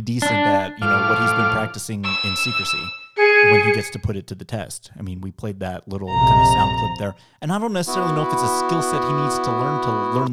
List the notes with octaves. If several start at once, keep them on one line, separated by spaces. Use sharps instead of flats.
D4
A2 F3 D6 F6
E6
G#4 C#7
A#1 F2 C3 A#5
B3 E4 F#4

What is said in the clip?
decent at you know what he's been practicing in secrecy when he gets to put it to the test. I mean, we played that little kind of sound clip there, and I don't necessarily know if it's a skill set he needs to learn to learn